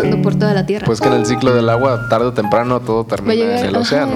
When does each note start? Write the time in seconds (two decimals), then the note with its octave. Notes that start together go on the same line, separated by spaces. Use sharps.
0.03 D3 F#3
1.01 D#4 G#4 G5 D#6
1.47 A#2 F6
2.44 G#5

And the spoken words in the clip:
por toda la tierra. Pues que en el ciclo del agua, tarde o temprano, todo termina en el océano.